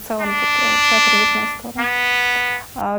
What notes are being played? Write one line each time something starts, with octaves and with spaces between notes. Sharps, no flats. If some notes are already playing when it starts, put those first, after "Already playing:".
D4
B3